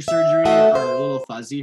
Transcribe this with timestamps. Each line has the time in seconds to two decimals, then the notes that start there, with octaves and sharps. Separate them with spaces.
0.08 E5
0.45 A3 F#4 A4 D#5 E5 F#5
0.75 C5